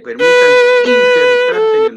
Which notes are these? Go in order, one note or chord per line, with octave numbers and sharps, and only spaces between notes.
B4
B4
A4